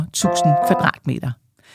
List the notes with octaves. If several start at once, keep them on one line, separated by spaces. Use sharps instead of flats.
F3 E5
B3